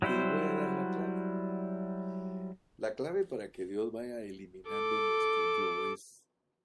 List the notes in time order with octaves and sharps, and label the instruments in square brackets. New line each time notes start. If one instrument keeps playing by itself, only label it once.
[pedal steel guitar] F#3 G3 E4 F#4 C5
[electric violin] A4 D6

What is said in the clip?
te voy a dar la clave. La clave para que Dios vaya eliminando nuestro yo es